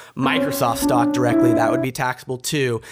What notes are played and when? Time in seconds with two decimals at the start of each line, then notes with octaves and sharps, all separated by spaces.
0.23 C4
0.35 C#4
0.82 D4
1.30 E4
1.53 E4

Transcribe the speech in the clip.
Microsoft stock directly, that would be taxable too.